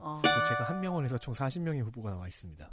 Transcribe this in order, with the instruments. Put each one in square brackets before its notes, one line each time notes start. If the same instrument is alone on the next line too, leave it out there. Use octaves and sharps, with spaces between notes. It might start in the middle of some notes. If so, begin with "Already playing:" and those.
[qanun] D5 F#5